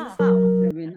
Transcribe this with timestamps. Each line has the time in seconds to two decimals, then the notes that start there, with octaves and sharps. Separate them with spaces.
0.20 F#3 A#4